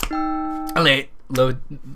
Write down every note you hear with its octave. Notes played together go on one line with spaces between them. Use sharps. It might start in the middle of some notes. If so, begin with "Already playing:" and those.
D#4 G5 E6